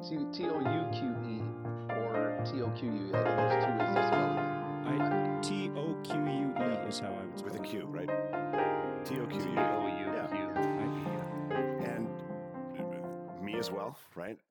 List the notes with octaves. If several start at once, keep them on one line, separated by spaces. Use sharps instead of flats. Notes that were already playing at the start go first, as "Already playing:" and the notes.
Already playing: F3 D4
D4
D4 G#4
G4
A#2 F4
A#2
A#2
A#2
A#2
G#3 D5 F5
D4 C5 D#5
A#2
A#2
D4
A#2 C5 D#5
F4 G#4
A#2 G#4 C5
G4 A#4
F4 G4
F4
G3
F4 G#4
D3 F4 G#4
F4
D3
D3
F4
G3 G4
D3
G3
G3
A#3 F4
G4
G3
F5
A#3 C5 D#5
A#3
F4
G3
D#4
D3
D#4 C5 D#5
D3 F4
G#4
D#4 G4 A#4
C4
D3
G3
D#4 F4 G#4
D#4
D#4
D#4
D3 G4
D3
F3
D3
G#4
C4 G4
F3
F3
F3
C4
F3
F4
F4
F3 A#4 D5